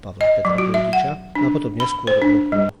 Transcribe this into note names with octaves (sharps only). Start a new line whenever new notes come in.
D#5
F#3
F#4
E5
F#5
D4
B5
C5
D4
G3